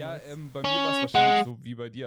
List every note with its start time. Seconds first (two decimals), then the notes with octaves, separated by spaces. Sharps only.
0.64 C#4
1.15 G#3 F#5